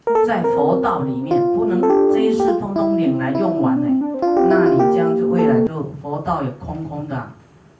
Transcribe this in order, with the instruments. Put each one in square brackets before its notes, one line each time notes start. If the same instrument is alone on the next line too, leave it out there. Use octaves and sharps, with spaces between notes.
[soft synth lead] A3 [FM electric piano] A#4
[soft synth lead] A#3 [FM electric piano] A4
[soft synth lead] C4 [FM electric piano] A#4
[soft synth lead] C4
[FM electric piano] F4
[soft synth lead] A3
A#3
[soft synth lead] C4 [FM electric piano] A4
[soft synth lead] D4 [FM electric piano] G4
[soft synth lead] D4
C4
A#3
[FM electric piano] G4
F4
E4
[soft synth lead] C4
[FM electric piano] E4
[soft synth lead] C4
D4
C4
D4
C4
[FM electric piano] F4
[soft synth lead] D4
[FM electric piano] G4
[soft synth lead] C4
[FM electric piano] E4
F4
[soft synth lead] A#3 [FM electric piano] G4
[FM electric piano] A4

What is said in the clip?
在佛道里面，不能这一世通通领来用完呢。那你这样就未来就佛道也空空的。